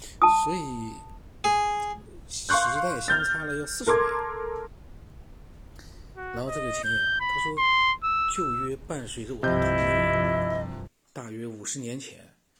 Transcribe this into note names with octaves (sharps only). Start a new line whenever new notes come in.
A5 D#6
G#4
F5 C6 C#6 F#6 G6
F6 G6 A6
A4 A#4 C6 D6 G#6
F#4
D#5
G6
B5
C6
E6
E6
C2 G2 C3 F3 E4 D#5 G6